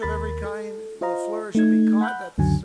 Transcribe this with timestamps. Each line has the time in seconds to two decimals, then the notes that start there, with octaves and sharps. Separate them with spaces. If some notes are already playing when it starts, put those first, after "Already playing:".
0.02 D#2 A#4 B5 A6
0.45 A4
1.01 F4 C5 D#5 F5 A#5
1.55 A3 D#4 G#6
2.01 F#5 B5 F#6 G6
2.38 C#2 F#2 D3 F#3 G#5